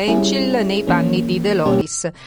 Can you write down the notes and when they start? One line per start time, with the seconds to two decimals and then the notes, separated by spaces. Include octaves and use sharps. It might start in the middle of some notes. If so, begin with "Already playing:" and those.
0.08 G3 C#4 E4 G#4
0.87 E3 A#3 C#4
1.65 B2 G3 A#3 C#4 G4